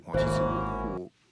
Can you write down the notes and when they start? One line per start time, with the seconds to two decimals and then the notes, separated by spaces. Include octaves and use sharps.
0.14 G#1 A#3 C#4 E4 F#4 C5 E5